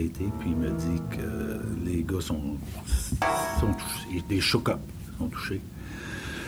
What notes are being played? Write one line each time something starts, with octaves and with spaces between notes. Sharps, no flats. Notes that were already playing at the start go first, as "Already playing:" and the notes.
D#2 A2
D#3 E3
A2 B3
A1
E4 F#4 G4 A#4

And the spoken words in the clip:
a été, puis il me dit que les gars sont, sont touchés, des choc sont touchés.